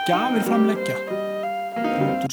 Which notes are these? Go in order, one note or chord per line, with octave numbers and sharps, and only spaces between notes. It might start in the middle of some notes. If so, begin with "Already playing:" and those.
Already playing: G5
D#4
C4
A#3
G3 G4
C5
G3 D#5
F5
A#3 F5
D#4
C4
G3
C4